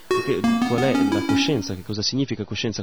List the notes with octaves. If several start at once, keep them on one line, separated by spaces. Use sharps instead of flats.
F#4
A#3
B3
B3
C#4
E4
C#4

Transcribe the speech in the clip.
Che- qual è la coscienza? Che cosa significa coscienza?